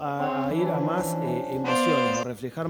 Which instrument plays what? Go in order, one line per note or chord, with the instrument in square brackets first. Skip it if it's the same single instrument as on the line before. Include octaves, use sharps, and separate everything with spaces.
[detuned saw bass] C4 [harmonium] G#4 C#5
[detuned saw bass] E3 [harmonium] F3 C#4 D4
[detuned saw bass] B3 [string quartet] C5 D5 F5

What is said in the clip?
a, ir a más eh, emociones o reflejar